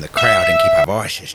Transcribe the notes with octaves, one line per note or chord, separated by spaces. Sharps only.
E5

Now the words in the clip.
the crowd and keep our voices